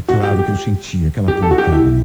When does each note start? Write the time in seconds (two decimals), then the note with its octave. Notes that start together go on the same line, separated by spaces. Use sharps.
0.09 F#4
0.23 G4
0.39 G4
1.28 G4
1.43 A4
1.51 F#4
1.58 G4
1.72 E4